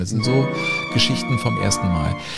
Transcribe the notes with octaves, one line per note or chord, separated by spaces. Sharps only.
C#3 E3 G3 B3 D#4 C#6
D6
F3 A#3 D#4 C#6
C#6
D3 F3 A#3 D4 F4
C6